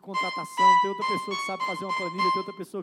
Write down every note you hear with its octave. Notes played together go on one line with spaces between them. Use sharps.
C6
B5
C6
C#6
C6
C6
C6